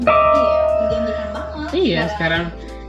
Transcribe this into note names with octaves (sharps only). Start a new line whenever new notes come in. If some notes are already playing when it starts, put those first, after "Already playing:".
D#5 E5 A#5 D6